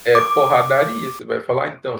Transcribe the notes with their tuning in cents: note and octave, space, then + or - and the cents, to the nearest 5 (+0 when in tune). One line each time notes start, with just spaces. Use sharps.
D6 +5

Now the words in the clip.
É porradaria, você vai falar então.